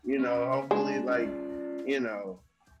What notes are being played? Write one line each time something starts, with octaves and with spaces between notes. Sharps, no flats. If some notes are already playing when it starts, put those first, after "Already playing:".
C#4 B4
G#3 D4
C#4 F4 D5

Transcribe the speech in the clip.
You know, hopefully like, you know,